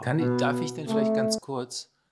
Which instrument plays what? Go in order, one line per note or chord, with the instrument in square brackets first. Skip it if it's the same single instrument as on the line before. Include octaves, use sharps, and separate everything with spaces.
[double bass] B2 [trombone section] B3
[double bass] C3 [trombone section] A3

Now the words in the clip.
Kann darf ich denn vielleicht ganz kurz